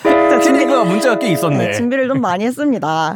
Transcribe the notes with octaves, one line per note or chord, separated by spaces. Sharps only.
E4 G#4 D5 E5 F5